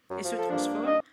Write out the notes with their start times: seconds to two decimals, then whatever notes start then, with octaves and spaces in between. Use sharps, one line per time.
0.10 F#2
0.24 F3
0.38 A4
0.50 G2 A#3 D4
0.87 D#5